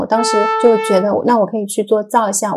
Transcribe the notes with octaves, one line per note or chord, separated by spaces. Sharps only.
A4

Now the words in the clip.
我当时就觉得，那我可以去做造像。